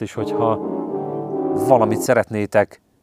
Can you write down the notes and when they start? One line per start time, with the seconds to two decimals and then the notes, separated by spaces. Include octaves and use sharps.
0.17 D3 G#3 D#4 G#4 A4
0.58 F#2 F3 G3 G#3 A#3 D#4
0.88 A2 D3 E3 G3 G4
1.31 D#3 C#4 E4 F#4 G4
1.75 F2 G#2 F3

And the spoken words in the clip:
is, hogyha valamit szeretnétek